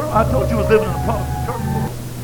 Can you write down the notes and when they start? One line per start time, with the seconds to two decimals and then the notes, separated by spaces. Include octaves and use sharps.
0.13 D2 C3 D#3 D#5
0.20 D5
0.29 C#5 D#5
0.40 D5
0.49 C#5 D#5
0.64 A#5
0.75 A5
0.86 D2 C3 D#3 F#5 G#5
1.50 A#5
1.59 E2 C#3 F#3 A3 G5 A5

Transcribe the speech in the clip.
I told you I was living in a prodigal church world.